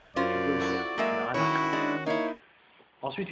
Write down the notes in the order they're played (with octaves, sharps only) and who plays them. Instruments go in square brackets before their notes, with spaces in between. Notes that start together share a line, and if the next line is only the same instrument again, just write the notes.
[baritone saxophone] F#2 [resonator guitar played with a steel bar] C#4 F4 C5 [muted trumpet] D5
[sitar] E4 F#4 A4
[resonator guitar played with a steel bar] F#3 G#3 E5 [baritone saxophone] A#3
[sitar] D#3 C#4 [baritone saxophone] E4 [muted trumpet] F#4 [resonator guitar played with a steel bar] C#5
[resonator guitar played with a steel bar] G#3 D4
[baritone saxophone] A#3 [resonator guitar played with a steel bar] D#4 E4 [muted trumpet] C#5